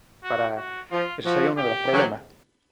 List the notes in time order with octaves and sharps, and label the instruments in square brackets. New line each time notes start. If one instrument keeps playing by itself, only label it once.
[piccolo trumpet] F#4
F#4
[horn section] F3 [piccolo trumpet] F4
[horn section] F3 [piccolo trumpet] F#4
[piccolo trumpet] G4
[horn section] E3 F#3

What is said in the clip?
Para, eso sería uno de los problemas.